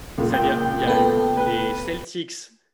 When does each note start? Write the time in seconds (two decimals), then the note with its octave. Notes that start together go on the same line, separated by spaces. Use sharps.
0.18 C#2 A#2
0.34 G5
0.88 B3 A4 G5
1.37 B4